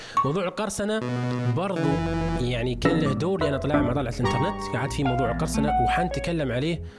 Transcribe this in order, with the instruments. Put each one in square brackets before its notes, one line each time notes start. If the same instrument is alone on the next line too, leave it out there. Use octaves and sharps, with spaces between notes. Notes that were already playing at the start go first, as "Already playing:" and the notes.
[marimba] C#6
[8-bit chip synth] B2
E3
[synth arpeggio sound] C#3 F3 B3 D4 E6 A#6
G#2 D5
B4 C5 E5
G#1 D4 D5 E5
[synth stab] G2 G4 A#5 C#6
[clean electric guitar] F5
E2
A3
F#5
C#5